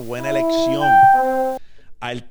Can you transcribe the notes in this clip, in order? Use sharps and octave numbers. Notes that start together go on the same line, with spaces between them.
E4
G5
C4